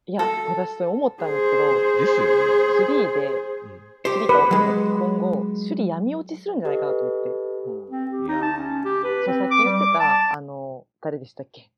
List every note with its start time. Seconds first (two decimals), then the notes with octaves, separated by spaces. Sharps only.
0.19 A4
1.22 G#4 C5
4.05 G4 C5
4.29 B4
4.51 F#3 G#3
6.65 G4 A4 B4 D#5
7.90 C4
8.11 G4
8.28 D#4
8.42 A5
8.57 C#4
8.85 G4
9.04 B4
9.27 C4
9.51 D6
9.65 G3
9.81 D6
10.00 A5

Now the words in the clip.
いや、私それ思ったんですけど。ですよね。3で、うん。3かわかんないですけど、今後、首里闇落ちするんじゃないかなと思って。ほう。いやー。そのさっき言ってた、あの、誰でしたっけ？